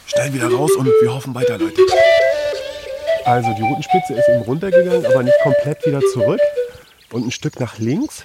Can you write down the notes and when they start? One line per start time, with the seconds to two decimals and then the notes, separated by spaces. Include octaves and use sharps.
0.12 D5
0.41 E4
0.49 F#4
0.67 G4
0.85 A4
1.41 B4
1.59 E4
1.78 F#4
1.91 F#5
1.96 E5
3.07 E5
3.25 F#5
3.43 G5
3.62 G5
3.89 F#5
4.16 D5
4.72 C5
4.91 B4
5.03 D5
5.08 C5
5.27 D5
5.38 E5
5.49 D5
5.83 B4
6.01 G4
6.19 D5
6.38 D5
6.56 B4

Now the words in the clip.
Schnell wieder raus und wir hoffen weiter, Leute. Also die Routenspitze ist eben runtergegangen, aber nicht komplett wieder zurück. Und ein Stück nach links.